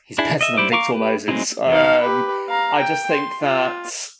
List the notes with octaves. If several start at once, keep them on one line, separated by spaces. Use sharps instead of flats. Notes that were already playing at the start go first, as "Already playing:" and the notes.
D4 E4 G#4
D#5 E5
G3 E4 C5 D6
F5 A#5 C#6 D6
G4 B4
F#3 G#3 C4 D#4 E4
D#4 F5
G4 B4
F5 A#5
G5
C6
F4